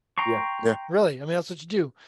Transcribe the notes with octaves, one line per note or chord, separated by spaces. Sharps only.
G5 A#5 C6 C#6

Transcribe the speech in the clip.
Yeah. Yeah. Really. I mean, that's what you do.